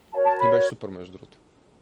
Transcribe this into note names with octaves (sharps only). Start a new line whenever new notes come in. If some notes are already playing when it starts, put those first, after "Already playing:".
F#4 A#4 C#5 A5
A5
B5